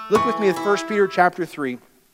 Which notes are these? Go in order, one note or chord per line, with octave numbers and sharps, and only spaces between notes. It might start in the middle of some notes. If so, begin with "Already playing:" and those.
Already playing: A3
E3 C#6
E4